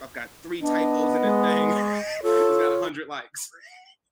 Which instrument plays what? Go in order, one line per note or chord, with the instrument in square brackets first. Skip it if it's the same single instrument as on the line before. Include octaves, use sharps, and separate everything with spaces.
[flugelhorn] B3 [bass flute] D4 [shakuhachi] D#5
[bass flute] G#3
[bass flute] F4 [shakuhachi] A4 [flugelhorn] C#5